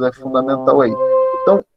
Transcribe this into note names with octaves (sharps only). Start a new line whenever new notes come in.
C3
C5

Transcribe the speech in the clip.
é fundamental aí. Então,